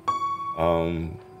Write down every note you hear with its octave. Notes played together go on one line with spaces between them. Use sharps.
C#6